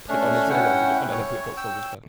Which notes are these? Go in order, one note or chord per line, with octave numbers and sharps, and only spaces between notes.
A3 C#4 D4
C#4 E4 F#5 G5
C#5
G5 E6